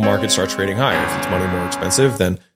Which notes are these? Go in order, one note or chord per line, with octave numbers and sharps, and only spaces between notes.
G#3 C4 C#5
G1 E2 C#4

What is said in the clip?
market starts trading higher. If it's money more expensive, then